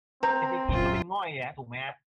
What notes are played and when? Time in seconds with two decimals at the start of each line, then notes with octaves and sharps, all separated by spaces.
0.23 C4 C5 A#5
0.69 F#2 A#2 F4